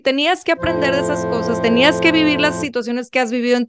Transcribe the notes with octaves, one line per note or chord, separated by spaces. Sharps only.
F2 A2 F3 C5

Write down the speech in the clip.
Tenías que aprender de esas cosas, tenías que vivir las situaciones que has vivido en